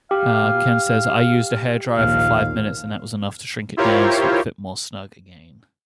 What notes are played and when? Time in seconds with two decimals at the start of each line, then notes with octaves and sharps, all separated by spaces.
0.11 G4 F5
1.97 A#1 D#2 F5
3.77 E4 F4 G4 A#4 C5 C#5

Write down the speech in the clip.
Uh, Mhm. Ken says, I used a hairdryer for five minutes and that was enough to shrink it down so it fit more snug again.